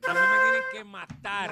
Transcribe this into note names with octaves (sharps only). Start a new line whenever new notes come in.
C5
F4
C5